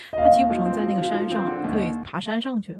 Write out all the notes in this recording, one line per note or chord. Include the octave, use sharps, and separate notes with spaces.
D#5
D#2 F5
D#2
F3
C4
F3
F3
F3
C4
D3
D#2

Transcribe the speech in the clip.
它岐阜城在那个山上，你可以爬山上去。